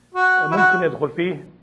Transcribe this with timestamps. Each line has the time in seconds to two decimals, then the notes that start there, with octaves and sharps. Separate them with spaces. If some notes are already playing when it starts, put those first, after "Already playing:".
0.15 F#4
0.51 E4
0.57 F#4